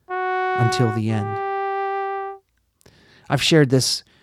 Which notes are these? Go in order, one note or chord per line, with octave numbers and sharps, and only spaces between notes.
F#4
G4